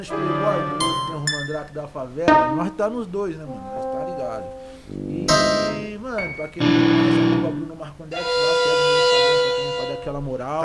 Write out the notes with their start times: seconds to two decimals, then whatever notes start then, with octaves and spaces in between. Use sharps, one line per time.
0.10 D3 F3 F#3 E4 G4 G#4 D5
0.81 C3 C6
1.27 A6
2.28 D#4
3.48 C4
4.86 G1
5.28 D#4 C5 E5
6.18 C#7
6.60 B1 E3 D4
8.18 B4 F5